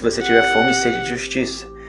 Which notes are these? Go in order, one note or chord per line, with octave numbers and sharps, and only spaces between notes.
F#5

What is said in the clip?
você tiver fome e sede de justiça,